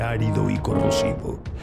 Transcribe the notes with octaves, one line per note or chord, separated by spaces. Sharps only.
D#3
D#3 A3 A#3 C#4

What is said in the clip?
árido y corrosivo.